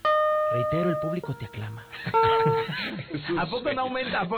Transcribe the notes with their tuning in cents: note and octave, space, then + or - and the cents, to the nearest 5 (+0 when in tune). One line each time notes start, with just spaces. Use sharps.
D#5 -30
A#4 +10
A4 +45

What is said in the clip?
Reitero, el público te aclama. ¿A poco no aumenta?